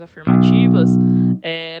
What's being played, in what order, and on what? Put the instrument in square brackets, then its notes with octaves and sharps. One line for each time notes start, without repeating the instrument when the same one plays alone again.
[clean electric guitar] B1